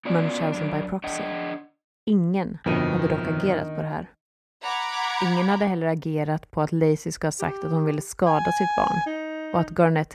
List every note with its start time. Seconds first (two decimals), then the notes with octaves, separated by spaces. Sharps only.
0.05 B3 C#4 F4 F#4 D5
0.52 F#2 D4
1.04 D4 D#5 F#5 G5
2.66 G1 F2 B2 D#3 B4 D#7
4.62 F#5 A#5 B5 D6 G#6
7.40 G4
8.27 G#5
9.06 D#4